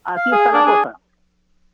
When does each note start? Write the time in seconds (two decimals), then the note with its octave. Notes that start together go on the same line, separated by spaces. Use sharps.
0.16 F5
0.32 G#4
0.53 D4
0.66 G#4